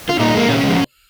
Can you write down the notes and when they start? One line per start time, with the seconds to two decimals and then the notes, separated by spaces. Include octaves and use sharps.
0.09 F4
0.20 A#2 D#4
0.34 G#3 A#3
0.48 A#2 C#4
0.64 F3 G#3